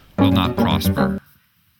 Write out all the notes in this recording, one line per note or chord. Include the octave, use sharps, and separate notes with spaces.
G#2 G3 A#3 C#4
A#2
B2
A#2 G3 A#3 C#4
G2
G2
G3 A#3 C#4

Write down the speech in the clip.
will not prosper.